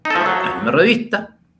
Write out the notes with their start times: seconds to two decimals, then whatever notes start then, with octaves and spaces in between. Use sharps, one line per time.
0.05 D#4
0.10 A4
0.16 F3
0.21 A3
0.26 F#3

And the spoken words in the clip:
la misma revista